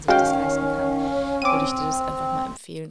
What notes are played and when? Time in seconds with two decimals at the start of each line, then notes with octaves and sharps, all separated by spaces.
0.08 D#3 G#3 C#4 F#4 F5 G5
1.42 C4 D6 D#7